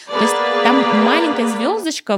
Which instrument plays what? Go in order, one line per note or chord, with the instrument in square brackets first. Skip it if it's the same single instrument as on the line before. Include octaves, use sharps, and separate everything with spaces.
[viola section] A#3 B3 G#4 B4 D5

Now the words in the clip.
то есть там маленькая звездочка